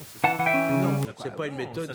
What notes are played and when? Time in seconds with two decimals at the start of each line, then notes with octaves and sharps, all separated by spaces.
0.24 E3 F#5 A5
0.39 E3 F#5
0.46 E5 G5
0.54 C#4
0.69 C#3
0.83 G3